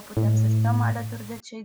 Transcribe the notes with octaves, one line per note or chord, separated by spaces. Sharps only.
A2